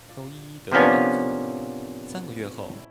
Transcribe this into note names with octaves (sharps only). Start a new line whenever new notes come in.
C3 F3 A#3 B3 C#4 D4